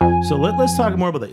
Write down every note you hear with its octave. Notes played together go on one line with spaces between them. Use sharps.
F2 G#5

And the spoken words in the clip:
so let, let's talk more about that.